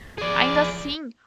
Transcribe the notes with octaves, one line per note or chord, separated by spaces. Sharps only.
G#4 D5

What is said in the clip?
Ainda assim,